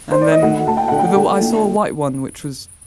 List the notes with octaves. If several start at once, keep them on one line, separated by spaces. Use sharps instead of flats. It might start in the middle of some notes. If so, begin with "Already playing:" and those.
C5
D5
D#5
D2 F#5
D2 A5
G5
D3 F#5
G5
D3
A#1